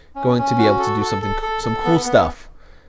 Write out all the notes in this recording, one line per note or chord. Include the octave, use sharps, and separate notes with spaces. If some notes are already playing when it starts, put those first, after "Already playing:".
C#4
C#4
F#4
A4
A4
A4
A4
A4
B3
B3